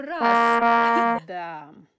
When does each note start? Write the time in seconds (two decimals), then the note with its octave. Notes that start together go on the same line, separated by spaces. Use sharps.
0.21 A#3
0.62 A#3